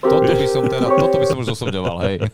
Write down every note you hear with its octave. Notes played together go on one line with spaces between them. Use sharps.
C4 G4 A#4
C4 G4 C#5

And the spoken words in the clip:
Toto by som teda, toto by som už zosobňoval, hej.